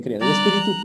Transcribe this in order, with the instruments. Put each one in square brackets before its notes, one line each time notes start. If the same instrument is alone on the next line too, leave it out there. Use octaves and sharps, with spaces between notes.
[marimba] G3 [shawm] D5 [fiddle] A#5 F#6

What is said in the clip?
creía en el Espíritu,